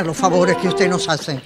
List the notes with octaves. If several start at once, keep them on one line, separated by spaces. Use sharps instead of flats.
C4
A#4
B4
F4
G4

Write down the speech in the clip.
a los favores que usted nos hace.